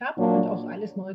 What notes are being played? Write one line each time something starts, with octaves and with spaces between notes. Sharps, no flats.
A#2 F#3 A#3 D4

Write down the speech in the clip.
habe und auch alles neu